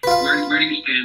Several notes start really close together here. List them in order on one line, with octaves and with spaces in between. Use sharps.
B4 F4 F5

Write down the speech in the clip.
Where, where do you stand